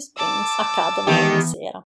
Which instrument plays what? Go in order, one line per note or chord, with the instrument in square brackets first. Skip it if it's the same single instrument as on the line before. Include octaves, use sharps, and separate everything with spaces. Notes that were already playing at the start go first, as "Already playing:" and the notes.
[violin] A5 E6 [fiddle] D6
[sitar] D#3 G4 [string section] E3 B3